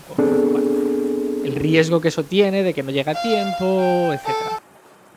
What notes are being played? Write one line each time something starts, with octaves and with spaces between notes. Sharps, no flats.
B3 C4 D4 G#4 A4
F5
G5
A4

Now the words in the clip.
Con el riesgo que eso tiene de que no llega a tiempo, etcétera.